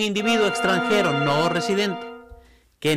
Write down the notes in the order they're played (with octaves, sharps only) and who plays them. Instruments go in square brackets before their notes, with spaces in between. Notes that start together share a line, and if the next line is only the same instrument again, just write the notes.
[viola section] B3 A#4 F5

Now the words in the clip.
individuo extranjero no residente que